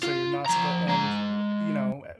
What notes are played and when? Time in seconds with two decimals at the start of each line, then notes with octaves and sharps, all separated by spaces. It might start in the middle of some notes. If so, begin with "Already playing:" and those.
0.03 F4
0.46 F3 A#5
0.88 G#3 A#5